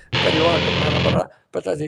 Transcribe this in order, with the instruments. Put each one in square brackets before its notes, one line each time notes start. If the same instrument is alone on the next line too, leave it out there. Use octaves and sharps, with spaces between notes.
[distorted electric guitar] C2 F2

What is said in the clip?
Carioca, para para trazer.